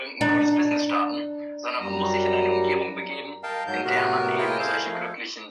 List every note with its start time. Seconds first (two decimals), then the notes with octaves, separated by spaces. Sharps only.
0.21 D4 D#4
1.79 F#2 G3 A#5
3.43 A#4 D#5 F5 G5 A5
3.67 G#2 F#3 G6
3.85 A2 C3 B3 F#4 A#4
4.38 E4 F4 G#4 A#4 D#5 G5
4.59 A4 C5 D#5 F5 G#5
4.86 F3 A3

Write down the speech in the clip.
irgendein cooles Business starten, sondern man muss sich in eine Umgebung begeben, in der man eben solche glücklichen